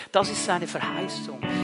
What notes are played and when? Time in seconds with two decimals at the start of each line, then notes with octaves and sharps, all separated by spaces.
0.22 D3 A3 E4
0.83 D3 A3 E4
1.43 D3 F#3 B3 D4